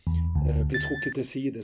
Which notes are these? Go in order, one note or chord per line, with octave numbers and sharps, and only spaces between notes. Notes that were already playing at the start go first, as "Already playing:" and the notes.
E2
D2
A6